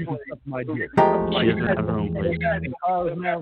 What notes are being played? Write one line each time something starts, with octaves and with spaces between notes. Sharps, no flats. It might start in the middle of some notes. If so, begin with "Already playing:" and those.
E2 F3 G#3 A3 G4 A#5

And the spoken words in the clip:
place my so you dick. can suck my She doesn't have her own place. cars, man.